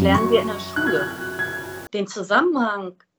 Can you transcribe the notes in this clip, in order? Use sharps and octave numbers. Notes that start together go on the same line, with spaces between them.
F#2 F#3 C#6
F#6
G#6
F#6
G#6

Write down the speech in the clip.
lernen wir in der Schule. Den Zusammenhang